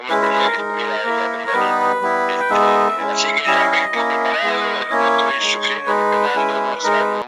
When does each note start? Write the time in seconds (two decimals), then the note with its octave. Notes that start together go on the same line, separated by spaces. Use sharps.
0.09 G#3 C#4 E4 B4
0.22 B4
0.34 B4
0.46 A#4
0.57 G#3 D#4
1.05 A#3 E4
1.47 C#5
1.53 G3 B3 D#4 B4
2.01 G3 B3 E4
2.40 G5
2.50 G#3 B3 D#4 E5
2.98 G#3 C#4 E4
3.46 G3 C#4 E4 D#5
3.71 D#5
3.94 A#3 C#4 E4
4.42 G#3 B3 E4
4.90 A#3 C#4 E4 C#5
5.39 G#3 D#4
5.87 G#3 D#4 B4
6.35 G#3 C#4 E4
6.83 G#3 D#4 A#4
6.99 B4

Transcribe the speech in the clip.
no, quería que estuviera ahí arriba el indio. Este, así que ya vengo preparado, no estoy sufriendo ni penando, no extraño